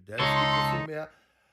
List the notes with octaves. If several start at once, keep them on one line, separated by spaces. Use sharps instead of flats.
C#2 D#4 A4 C#5 C6